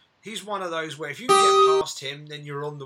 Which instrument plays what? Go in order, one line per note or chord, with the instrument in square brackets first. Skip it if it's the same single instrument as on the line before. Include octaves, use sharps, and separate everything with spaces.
[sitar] G4 [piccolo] D#6